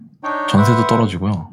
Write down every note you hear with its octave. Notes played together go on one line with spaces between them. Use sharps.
D4 D#4 C#5 G5
B4 C5 E5 F#5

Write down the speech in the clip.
전세도 떨어지고요.